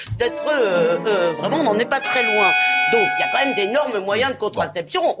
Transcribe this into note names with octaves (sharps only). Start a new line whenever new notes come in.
D4 E4 D5
E3 F3 A3 A#3 C#4 B4
A#4 D5
G#2 D3 D#3 F#3 G3 A#3
F#5 G#5